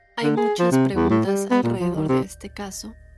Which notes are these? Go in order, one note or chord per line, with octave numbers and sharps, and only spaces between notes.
D3
G#4
F3
C3
E2
A2
G3
B3
A#2
F3
D#3
C3